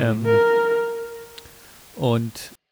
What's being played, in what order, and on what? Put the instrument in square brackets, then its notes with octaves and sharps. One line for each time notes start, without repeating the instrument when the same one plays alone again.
[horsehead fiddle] A#4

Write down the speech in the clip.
Ähm, und